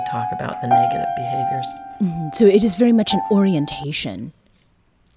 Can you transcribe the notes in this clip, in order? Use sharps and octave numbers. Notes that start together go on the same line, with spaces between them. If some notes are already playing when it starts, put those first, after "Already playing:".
Already playing: F#5 G#5
F5 G5
G5 A5